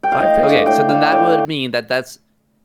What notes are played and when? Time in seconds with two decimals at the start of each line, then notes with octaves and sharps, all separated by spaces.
0.03 G5
0.12 F5
0.20 A2 D#5
0.43 A3 D4 F5
0.66 A2 G5
0.89 A3 D4 F5
1.12 A2 G5